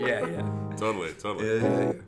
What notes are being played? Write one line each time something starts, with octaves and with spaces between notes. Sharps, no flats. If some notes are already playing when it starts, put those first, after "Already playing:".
Already playing: G#4
G#2 D#3 G3
B2 G#3 C#4 E4